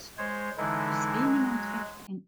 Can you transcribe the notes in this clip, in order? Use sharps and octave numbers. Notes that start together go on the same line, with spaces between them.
G#3 C5 C#5
D3 E3 G#3 D#4 E4
F#3 G#3